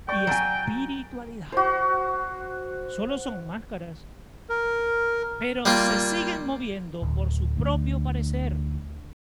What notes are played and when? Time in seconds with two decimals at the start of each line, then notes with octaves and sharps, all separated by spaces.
0.08 D5 G5 C#6 A6
0.27 F#3 G#5 A#5 A6 D7
1.52 F#4 C5
4.49 A#4
5.65 G3 A#3 F4
7.02 D1
7.57 D2